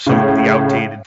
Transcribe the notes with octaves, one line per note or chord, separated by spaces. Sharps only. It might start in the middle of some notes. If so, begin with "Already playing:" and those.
A2 C#3